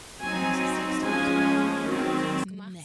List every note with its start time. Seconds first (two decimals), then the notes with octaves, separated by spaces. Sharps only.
0.22 F#3 C4 D#4 G#5
1.04 F3 G#3 C#4 G#5
1.88 D#3 F#3 C4